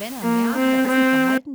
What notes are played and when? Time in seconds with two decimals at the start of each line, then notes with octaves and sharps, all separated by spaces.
0.23 A#3
0.56 C4
0.88 C4